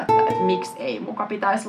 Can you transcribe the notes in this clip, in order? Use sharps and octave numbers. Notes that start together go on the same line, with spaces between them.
A4
A#4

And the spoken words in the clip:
että, että miksi ei muka pitäisi